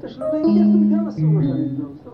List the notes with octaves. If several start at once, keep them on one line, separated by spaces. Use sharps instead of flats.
D#5
G#3 E4
D#3
C3 C#4